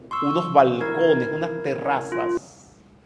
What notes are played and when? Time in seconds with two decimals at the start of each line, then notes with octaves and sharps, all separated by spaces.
0.11 C6 C#6 E6
0.81 E4 A#4 G#6
2.12 F4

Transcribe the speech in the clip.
unos balcones, unas terrazas,